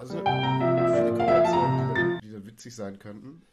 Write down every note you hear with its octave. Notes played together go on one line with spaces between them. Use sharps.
G3
C3 G5
C3 A#5
F3 E5
F3 E5
A#2 D5
A#2
F5
F3 E5
F5
F3 A5
A#5
C3
C3
F3 A6